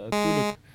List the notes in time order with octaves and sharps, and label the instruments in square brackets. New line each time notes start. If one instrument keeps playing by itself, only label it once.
[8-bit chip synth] G#3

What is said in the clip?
tuurlijk